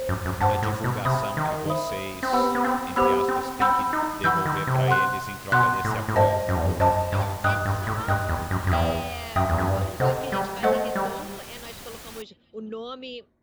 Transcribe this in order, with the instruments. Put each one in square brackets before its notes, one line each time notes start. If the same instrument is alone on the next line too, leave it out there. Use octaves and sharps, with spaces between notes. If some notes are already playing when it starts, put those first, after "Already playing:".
Already playing: [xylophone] C5
[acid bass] F#2
F#2
[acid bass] G2 [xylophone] C5 F#5 A5
[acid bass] A2
B2
[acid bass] C3 [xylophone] C5 E5 B5 D#6
[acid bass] D#3
[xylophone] C5 E5 B5 D#6
[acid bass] C4
[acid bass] B3 [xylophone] G4 C5 F#5 B5 E6
[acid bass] B3
C4
[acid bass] B3 [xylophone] G4 C5 F#5 B5 E6
[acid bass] C4
[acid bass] C4 [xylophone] F#5 B5 E6 G6
[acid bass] D#4
[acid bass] E3 [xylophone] F#5 B5 E6 G6
[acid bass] D#3
C3
[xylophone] F#5 C6 F#6
[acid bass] B2 [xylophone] F#5 C6 F#6
[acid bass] A2
A2
[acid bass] G2 [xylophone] C5 D#5 A5
[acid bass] F#2
E2
F#2
[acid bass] F#2 [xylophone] C5 D#5 A5
[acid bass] G2
[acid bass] G2 [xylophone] D#5 G5 D#6 F#6
[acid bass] G2
A2
[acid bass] G2 [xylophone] D#5 G5 D#6 F#6
[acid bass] E2
F#2
F#2
[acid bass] E2 [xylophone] E5 G5 D#6
[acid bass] F#2 [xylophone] E5 G5 D#6
[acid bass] E2
F#2
G2
[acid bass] C3 [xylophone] A4 C5 D#5 F#5
[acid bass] G3
[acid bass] A3 [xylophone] A4 C5 D#5 F#5
[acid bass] G3